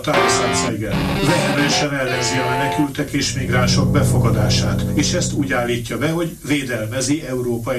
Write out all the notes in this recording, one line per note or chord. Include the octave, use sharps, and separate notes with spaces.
F2 F3 F#3 A3 F4 G4 C5
F#2 C#3 E3 G3
G3 G4
G2 B2 D#4 A#5
F#3 G#3 D5
E3 A#3 D4 G#4
G4 C5 F5 F#5
F4 A4
F#1 B2